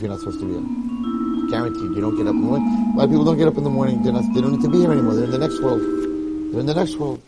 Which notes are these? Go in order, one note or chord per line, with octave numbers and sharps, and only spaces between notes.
E4
D#4
C#4
B3
A#3
C#4
E4
D#4
E4
D#4
C#4
B3
A#3
G#3
A#3
G#3
A#3
G#3
A#3
B3
C#4
D#4
E4
E4
G#4 B4
G#4
G4
E4 G#4
D#4 G4
G4
E4
D#4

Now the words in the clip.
you're not supposed to be here. Guaranteed, you don't get up in the morning. A lot of people don't get up in the morning. They're not, they don't need to be here anymore. They're in the next world. They're in the next world.